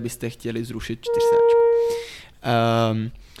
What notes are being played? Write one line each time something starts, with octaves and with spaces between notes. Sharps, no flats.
A#4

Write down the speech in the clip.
byste chtěli zrušit čtyřsáčku. Um,